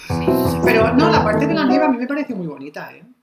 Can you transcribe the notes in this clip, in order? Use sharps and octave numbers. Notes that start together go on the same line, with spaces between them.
E2
B2 F#3 C4 E4
E2
B2 F#3 C4 E4
E2
D#3 A3
E2
D#3 A3
G3
D#4 F#4 C5 D#5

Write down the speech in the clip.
Sí. Pero no, la parte de la nieve a mí me pareció muy bonita, ¿eh?